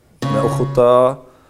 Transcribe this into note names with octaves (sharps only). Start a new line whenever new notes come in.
C#3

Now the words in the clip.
neochota